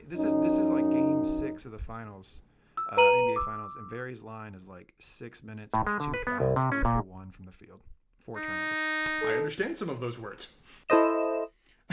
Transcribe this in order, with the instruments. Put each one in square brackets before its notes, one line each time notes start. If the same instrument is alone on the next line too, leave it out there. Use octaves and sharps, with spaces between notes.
[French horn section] F#2 C#4 D#4
[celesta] E6
B4 A#5 D#7 F#7
D6 E6
[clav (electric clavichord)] A2
G#3
D3
B4
B3
C2
C3
C#4
A#2
[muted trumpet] D#4
[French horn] A4
[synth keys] E4 A4 C5 D#5 E7